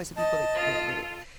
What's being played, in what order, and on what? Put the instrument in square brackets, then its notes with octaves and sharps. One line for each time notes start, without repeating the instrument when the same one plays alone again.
[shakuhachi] D#5 [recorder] A5
[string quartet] F4 A4